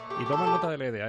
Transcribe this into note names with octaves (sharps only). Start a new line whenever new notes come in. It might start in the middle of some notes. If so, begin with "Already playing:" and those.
Already playing: A#2 A3
G4
G4
A4
G4